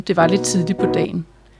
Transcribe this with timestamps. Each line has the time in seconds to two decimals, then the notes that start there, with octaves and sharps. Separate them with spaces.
0.19 B2 A#3 D#4 F#4 B4
0.78 B2 A#3 D#4 F#4 B4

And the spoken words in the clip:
Det var lidt tidligt på dagen.